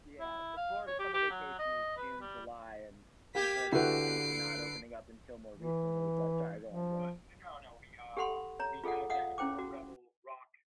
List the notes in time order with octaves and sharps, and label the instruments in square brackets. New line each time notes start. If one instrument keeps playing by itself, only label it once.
[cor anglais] E4
F5
C#5
G4
G4
F#3
D#5
B4
G3
[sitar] A#3 G4 [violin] G#6 B6
[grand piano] D3 B4 [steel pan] E4 F#4 [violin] C7 D7
[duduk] E3
F3
[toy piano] G4 A4 F#5 B5 C6
C#5 A#5
F4 G#4 A4 D#5 F#5
D#5 F5 F#5 D#6
C#4 E4 C5 G5 D6
F#4